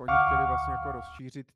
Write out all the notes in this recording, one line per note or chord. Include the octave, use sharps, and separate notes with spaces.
D2 F5 F#5 C#6 D6 F6